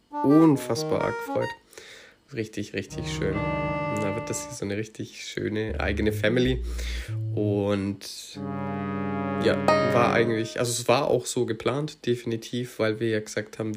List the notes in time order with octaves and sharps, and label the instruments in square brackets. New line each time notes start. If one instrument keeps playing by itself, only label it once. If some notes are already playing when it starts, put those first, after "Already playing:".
[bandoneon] D4
G4
B2
D#3
A#4
C#4
A#5
[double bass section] C#2 F#2 D#3
[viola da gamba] D4
[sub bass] D2
G#2
F3
A#1
A2
[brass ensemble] G2 C#3
[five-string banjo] D#4